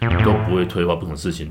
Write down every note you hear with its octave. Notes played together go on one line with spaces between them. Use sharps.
A#2
F2
A2